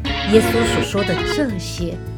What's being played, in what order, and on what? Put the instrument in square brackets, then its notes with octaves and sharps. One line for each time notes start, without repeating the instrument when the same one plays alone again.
[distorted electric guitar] C#4 F5 [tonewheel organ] A#5 B5 C#6
[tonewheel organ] F#2 A#3 F4 [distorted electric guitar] B3 C#4
[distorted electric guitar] G#4 B4
[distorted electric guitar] F#4 [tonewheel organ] B5
[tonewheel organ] F4 B5 [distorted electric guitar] G#4